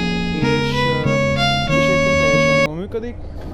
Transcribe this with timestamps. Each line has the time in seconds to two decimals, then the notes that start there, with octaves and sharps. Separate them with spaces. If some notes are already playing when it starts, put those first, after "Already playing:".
Already playing: F3 A#3 C#4 G#4
0.42 C#3 G#3 B3 A#4
0.74 B4
1.05 C#3 G#3 B3 C#5
1.38 F5
1.69 D#3 A#3 C#4 C#5
2.33 D#3 A#3 C#4